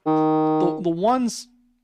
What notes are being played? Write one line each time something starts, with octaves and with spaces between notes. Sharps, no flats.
D#3